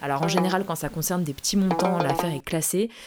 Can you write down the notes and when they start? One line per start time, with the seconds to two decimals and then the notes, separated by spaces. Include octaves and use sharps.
0.23 G3
0.37 E3
1.71 E3
1.79 F3
1.85 G3
2.00 F3
2.09 E3
2.19 F3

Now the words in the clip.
Alors en général, quand ça concerne des petits montants, l'affaire est classée,